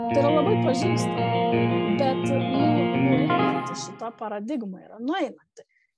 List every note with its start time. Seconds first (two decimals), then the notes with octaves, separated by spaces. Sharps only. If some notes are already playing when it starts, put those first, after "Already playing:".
Already playing: A#3
0.11 A#2
0.29 F3
0.46 A#2
0.64 F3
0.82 A#2 G#3
1.00 F3
1.17 A#2 A#3
1.35 F3
1.52 A#2 G#3
1.71 F3
1.88 A#2
2.06 F3
2.24 A#2
2.41 F3
2.54 G#3
2.59 A#2 A#3
2.77 F3
2.95 C3
3.12 D#3
3.30 C3 F3 F4
3.39 G#3 G#4